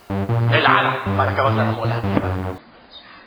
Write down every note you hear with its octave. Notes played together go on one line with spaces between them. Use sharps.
G2
A#2
C3
G2
A2
A#2
G2
F#2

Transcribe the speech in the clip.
helada para acabar la molancia.